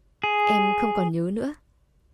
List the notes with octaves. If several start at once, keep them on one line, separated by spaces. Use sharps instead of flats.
G#4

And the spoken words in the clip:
Em không còn nhớ nữa.